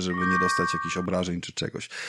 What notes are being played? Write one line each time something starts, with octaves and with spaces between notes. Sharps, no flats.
C#6 D6 G6 A#6